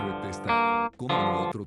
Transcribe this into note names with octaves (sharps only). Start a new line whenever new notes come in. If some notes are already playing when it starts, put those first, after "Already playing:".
Already playing: G2 D3 F3
A#3
G2 D3 F3